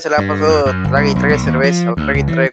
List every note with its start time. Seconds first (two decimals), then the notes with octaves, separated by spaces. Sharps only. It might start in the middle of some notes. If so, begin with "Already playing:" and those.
0.18 G2
0.49 F2
0.66 F#2
0.84 G1
0.97 C2
1.16 B1
1.29 B1
1.46 D#2
1.64 F3
1.97 D2
2.14 C#2
2.27 E3